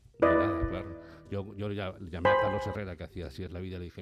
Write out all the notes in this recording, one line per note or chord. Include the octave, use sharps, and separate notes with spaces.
E4 B4 D5 D#5
C5 G#5 B5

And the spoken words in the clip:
no hay nada, claro. Yo, yo ya llamé a Carlos Herrera, que hacía así es la vida, le dije,